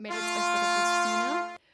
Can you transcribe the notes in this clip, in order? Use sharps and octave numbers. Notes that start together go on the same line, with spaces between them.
A3 F4